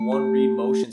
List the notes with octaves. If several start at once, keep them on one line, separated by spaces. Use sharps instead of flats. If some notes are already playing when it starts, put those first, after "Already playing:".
Already playing: A3
A3 G4